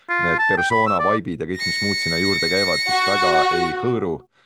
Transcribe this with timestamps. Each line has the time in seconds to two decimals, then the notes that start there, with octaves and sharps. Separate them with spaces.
0.09 F4
0.39 A5
0.58 G5
0.71 B5
0.87 E6
1.00 D5
1.56 A#6 C#7
2.89 F#4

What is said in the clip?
need persona vibe'id ja kõik, mis muud sinna juurde käivad, vist väga ei hõõru